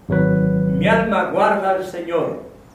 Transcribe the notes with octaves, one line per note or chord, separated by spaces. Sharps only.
G#1 F#3 B4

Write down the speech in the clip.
Mi alma guarda al Señor,